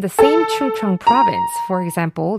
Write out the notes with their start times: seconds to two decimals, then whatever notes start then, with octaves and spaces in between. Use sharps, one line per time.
0.19 A4
1.07 A#5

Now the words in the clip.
the same Chungcheong province, for example,